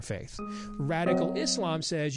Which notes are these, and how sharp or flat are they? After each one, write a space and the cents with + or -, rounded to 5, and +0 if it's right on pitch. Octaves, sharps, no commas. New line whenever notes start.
G#3 +0 D#6 +0
F#3 +0 C4 -25 D#5 +35